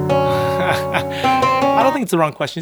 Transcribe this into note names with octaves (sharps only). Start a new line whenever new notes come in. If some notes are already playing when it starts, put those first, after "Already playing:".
Already playing: F#2 D3 F#3
C#4
C4
C4
C#4
D#4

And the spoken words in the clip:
I don't think it's the wrong question.